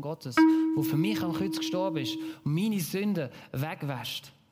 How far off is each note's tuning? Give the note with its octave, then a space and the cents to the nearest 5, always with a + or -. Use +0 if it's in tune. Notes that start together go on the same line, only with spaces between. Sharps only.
D#4 +45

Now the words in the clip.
Gottes, wo für mich am Kreuz gestorben ist und meine Sünden wegwäscht,